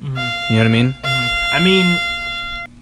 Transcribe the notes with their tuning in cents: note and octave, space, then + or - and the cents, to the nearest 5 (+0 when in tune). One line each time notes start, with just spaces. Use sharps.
F5 -10
F5 -20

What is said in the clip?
Mm-hmm. You know what I mean? Mm-hmm. I mean,